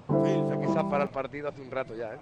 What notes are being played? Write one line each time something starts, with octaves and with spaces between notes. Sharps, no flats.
D3 G3 E4 C5 E5
E3 G3 E4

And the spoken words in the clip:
Sí, se ha parado. parado el partido hace un rato ya, ¿eh?